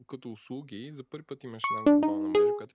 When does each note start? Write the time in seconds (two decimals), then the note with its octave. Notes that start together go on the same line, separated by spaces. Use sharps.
1.64 C#6
1.86 D4
2.03 D#4
2.35 G#4